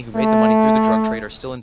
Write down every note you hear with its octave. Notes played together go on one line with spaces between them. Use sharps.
A3